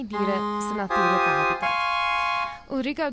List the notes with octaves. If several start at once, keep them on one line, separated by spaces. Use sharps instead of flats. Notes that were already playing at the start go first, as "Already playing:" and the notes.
G#3 C6
F4 G4 C5 G#5 D#6
F5 G#5 C6 C#6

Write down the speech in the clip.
die diere se natuurlike habitat. Ulrika